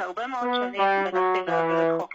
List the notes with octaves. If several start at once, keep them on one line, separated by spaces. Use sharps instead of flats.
B3
G3
F#3
E3